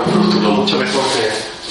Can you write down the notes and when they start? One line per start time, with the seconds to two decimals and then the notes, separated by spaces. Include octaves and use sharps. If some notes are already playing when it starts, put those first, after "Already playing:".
0.06 F3 G#3 G4